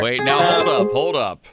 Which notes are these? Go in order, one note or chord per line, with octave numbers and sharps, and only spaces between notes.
G#4
F#4
G#4
G#4
C5